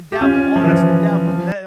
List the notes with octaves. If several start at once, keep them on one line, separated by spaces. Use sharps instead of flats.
G4
C#4 F4
F3
E3
F3
F3